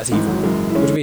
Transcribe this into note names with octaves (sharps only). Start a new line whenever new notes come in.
G#1 G#2 E3 G#3
F#3
F#1 F#2 E3 G#3
E4
E3 G#3 C#4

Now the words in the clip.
It's evil. What do you mean